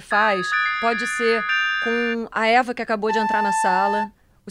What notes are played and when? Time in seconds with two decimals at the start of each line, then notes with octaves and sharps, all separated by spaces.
0.11 D#6 G#6 A6
0.52 D#6 F#6 A6 D7
0.66 C7
1.49 G6 A6 D7 F7
3.09 A5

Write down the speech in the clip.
faz pode ser com a Eva que acabou de entrar na sala, o